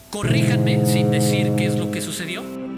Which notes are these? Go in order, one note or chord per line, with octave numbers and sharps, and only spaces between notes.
G#2 B2 D3 E3